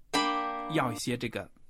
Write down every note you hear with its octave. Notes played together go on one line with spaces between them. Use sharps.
A#3 D4 G5 B5